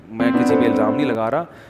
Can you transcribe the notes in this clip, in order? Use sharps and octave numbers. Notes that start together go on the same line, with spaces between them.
C4
B3 D4
A4 C5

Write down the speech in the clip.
میں کسی پہ الزام نہیں لگا رہا